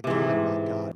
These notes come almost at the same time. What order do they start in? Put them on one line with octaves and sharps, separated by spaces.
C3 E3 G#2